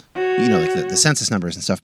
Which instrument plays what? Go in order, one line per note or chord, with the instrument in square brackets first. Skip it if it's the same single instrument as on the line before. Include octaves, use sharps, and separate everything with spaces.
[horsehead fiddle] F#4 C#5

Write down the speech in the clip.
you know like the, the census numbers and stuff.